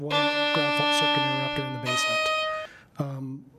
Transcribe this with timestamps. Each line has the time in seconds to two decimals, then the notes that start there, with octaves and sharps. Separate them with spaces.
0.10 D4
1.86 D#5